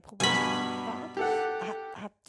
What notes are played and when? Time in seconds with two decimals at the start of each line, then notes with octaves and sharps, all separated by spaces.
0.20 G2 B2 G#5 B5
1.17 G4 A4 F#5